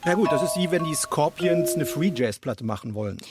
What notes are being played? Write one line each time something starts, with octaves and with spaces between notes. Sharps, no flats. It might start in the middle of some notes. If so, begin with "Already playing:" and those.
G#5 F6
D#5 E5 B5 C#6
C#6
F4 D#5